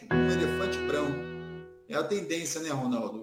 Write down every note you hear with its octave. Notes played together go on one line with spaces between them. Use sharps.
E2 B2 F#4 G#6